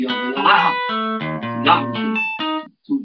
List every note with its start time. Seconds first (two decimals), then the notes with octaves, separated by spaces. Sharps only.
0.10 B3
0.37 G3
0.58 B4
0.89 A3
1.21 D#2
1.43 A#2
1.65 A#2
1.95 A3
2.16 A5
2.40 D#4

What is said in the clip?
Yava Yalaha, which means the Yavam should to,